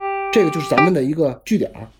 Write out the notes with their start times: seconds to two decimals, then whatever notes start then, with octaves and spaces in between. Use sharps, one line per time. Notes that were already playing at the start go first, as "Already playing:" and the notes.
Already playing: G4
0.78 G4